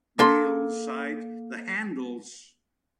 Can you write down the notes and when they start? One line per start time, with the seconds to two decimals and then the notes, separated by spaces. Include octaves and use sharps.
0.19 A#3 A4 C6